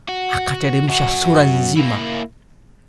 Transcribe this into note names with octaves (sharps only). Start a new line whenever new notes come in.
F#4
F#2 F#4
A#3 E4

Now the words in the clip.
akateremsha sura nzima.